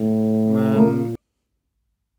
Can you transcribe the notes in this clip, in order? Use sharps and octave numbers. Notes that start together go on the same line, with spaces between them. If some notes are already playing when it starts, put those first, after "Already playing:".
Already playing: A2
A3
A#2 A#3